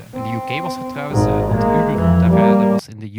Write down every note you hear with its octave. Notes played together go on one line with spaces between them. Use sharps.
C4
G#1 G#2
G#3 A#3
F2 E3
G3 A#3